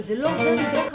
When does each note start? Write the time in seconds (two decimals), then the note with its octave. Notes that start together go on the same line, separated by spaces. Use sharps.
0.25 F3 F#3 C#5
0.38 A#3 A#4
0.57 G3 C#4 D4
0.75 A#4 C5 C#5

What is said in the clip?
זה לא עובר לי דרך